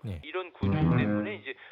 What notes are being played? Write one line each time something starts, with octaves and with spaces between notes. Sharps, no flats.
G2
D#3
E2
B2
G#2